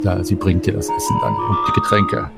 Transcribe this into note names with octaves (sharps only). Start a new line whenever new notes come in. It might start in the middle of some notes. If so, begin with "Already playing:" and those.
Already playing: D#4
F4
D5
G#4
D5 A#5
B5
D5 A#5
F4 D6
D6
F4 D#6
D4 D#6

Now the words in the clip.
Da, sie bringt dir das Essen dann und die Getränke.